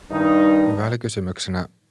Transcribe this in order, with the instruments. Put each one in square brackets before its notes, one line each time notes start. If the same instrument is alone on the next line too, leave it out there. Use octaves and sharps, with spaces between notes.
[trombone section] G2 D#3 D#4